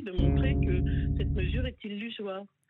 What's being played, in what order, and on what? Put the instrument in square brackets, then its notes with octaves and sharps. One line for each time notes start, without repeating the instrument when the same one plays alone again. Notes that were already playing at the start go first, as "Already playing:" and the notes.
[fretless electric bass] D1 G#1 D2 C#3